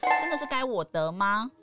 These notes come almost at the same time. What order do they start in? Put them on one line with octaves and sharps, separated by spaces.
F#5 C6 A5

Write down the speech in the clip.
真的是该我得吗？